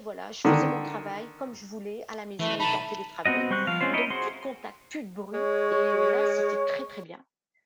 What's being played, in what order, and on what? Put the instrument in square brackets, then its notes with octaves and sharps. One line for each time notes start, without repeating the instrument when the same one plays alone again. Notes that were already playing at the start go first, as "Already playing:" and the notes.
[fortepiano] D3 D#3
[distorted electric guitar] E3 [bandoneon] A3
[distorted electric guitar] D#4 A4 [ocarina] A5 [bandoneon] B5
[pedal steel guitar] B3 C4 F#4 D#5
G3 C5 C#6 F#6
F3 F5
G#3 C4 C#4 F4 C5
D#4 E4 C#5 D#5
F#4 G#4 C5 C6
[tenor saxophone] G#3 [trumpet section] C#5